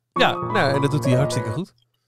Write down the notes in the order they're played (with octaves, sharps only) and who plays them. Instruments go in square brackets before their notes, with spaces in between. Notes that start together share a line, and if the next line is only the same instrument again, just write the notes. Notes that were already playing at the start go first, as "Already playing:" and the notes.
[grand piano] F3 C#6
D#6
A#2
B5
C#6
A#2
B5
A#2
C#5
D#5
A#2
B4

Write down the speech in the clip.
Ja, nou, en dat doet hij hartstikke goed.